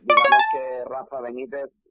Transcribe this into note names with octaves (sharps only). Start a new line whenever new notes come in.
D5
C#6
C#5
G#5
A5